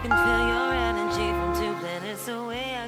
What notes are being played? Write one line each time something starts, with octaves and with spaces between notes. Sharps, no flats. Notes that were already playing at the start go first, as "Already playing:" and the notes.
F4 G#5 F6